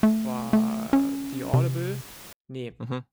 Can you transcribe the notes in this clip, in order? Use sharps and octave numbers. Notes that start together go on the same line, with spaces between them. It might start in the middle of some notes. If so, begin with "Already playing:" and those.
A3
A3
C#4
C3